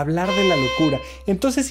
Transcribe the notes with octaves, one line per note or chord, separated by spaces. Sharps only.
C5